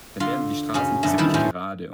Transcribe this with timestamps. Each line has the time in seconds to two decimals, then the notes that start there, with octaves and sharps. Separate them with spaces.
0.20 D3 F4 C6
0.74 F#2 C#3 C#4
1.03 F#2 B2 D3 A3
1.18 F#2 D#3 E3 G3 D#4 E4
1.34 E2 A2 C#4 C5 G5 G#5